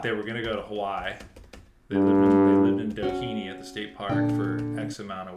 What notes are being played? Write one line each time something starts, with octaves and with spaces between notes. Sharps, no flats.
G2
C#4 F#4
A#2 D3 D4 G5